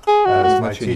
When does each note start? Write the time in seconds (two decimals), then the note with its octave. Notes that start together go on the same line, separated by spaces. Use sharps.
0.08 G#4
0.26 F#4
0.44 F#4